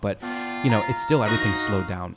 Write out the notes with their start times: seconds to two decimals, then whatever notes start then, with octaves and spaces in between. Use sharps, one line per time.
0.23 B3 F4 D5 G5 A5
0.70 F5 A#5
1.26 D#4 F#4 D#5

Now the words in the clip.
But you know, it's still everything slowed down.